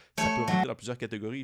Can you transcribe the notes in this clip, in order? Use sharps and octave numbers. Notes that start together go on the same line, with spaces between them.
A3 C#5
F#3